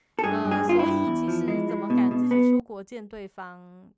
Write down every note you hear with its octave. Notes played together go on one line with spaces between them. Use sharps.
A4
G2 G#4
G2
G#4
G2 F4
E4
G2
E2
F3
G#3
G#3
B2
B2
B3